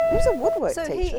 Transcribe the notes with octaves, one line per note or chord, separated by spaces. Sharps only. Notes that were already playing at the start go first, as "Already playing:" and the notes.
Already playing: E5
E5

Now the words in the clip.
He was a woodwork So teacher.